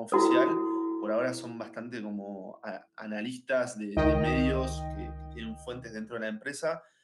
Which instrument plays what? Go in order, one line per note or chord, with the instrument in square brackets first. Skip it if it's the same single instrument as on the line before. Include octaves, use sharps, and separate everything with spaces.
[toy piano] E4 F#4 A4
[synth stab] C#2 D#3 D#5 G5